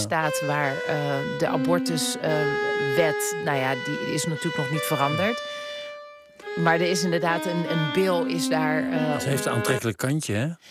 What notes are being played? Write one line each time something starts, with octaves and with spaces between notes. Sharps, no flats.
C5
B4
C4
B3
G#4
B4
B4
D5
G#4
D#4
D4
C4
B3
G#3